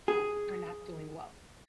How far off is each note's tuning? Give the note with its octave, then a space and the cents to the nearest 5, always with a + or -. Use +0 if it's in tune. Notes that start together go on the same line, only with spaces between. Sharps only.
G#4 +0